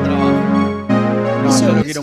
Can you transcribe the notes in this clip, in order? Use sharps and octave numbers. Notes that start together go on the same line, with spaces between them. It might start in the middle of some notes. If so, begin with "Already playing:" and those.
Already playing: F#2 C#3 G#3 C#4
C#6
C#6
A#2 G#3 C4 D#5
C#5